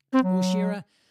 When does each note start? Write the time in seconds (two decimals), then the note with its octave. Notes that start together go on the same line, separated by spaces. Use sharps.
0.13 C4
0.23 F#3